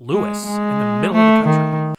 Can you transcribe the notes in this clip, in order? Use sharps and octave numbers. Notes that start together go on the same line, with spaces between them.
G#3
G#3
A3
D#3